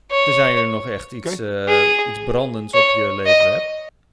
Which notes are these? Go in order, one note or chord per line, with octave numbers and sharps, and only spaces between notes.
C#5
G#4
C#5
D#5